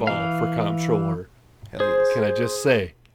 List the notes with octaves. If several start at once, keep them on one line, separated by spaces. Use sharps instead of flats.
E3 F5
G#4 C5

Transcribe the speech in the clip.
Ball for comptroller. Hell yes. Can I just say,